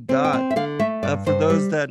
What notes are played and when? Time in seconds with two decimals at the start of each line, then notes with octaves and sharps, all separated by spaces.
0.09 C4
0.25 G5
0.33 C4
0.50 E5
0.56 D3 F5
0.79 A3 E5
1.03 G2 D5
1.26 G2 C5
1.50 G3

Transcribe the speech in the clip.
god. Uh, for those that